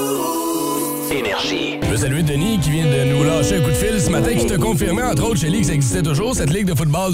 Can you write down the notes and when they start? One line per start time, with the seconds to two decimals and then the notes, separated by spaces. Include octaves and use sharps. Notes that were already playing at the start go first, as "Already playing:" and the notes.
Already playing: C#3
0.14 B3
0.53 D#3
0.58 D3 B3
1.43 C#3
1.47 D3
2.35 C4
2.80 B3
3.19 D#3
3.24 D3
4.03 G#2
4.13 A2
4.36 A#2
4.51 B2
4.58 A#2
4.80 A2
4.96 A2
5.02 G#2 C#4
5.47 G2
5.90 F#2
6.12 E2
6.35 F2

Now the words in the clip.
Énergie. Je veux saluer Denis qui vient de nous lâcher un coup de fil ce matin Oui. qui te confirmait entre autres chez lui que ça existait toujours, cette ligue de football